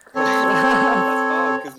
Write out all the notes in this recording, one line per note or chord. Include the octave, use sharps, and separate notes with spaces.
C4 A4 C#5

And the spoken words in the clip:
That's hard because